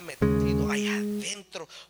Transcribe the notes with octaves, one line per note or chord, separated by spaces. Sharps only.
D#2 C#3 G#3